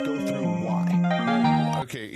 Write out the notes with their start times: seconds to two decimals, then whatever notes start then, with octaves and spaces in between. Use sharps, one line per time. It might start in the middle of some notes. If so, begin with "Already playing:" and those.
Already playing: C#4 C5 D#5
0.18 G3
0.43 F3
0.68 F3
0.93 F3
1.04 F5
1.10 D#5 G5
1.19 A#3
1.27 F5 G#5
1.44 D#3 G5 A#5